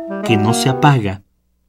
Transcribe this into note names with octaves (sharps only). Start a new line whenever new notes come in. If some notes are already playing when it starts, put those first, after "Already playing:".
Already playing: E4 E5
G3
G#3
G3 F#4 F#5
A#3
B3 G4 G5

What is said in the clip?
que no se apaga.